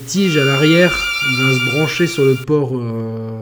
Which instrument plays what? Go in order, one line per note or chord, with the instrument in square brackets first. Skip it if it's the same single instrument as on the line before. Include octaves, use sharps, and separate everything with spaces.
[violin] D6 F6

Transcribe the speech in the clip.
tige à l'arrière. Il va se brancher sur le port